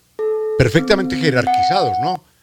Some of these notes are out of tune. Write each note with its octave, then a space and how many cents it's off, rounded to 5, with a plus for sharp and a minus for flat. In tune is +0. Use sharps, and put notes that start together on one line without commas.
A4 -25
C4 -25
F#5 +0